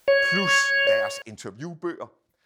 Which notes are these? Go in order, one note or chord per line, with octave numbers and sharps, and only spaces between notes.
C#5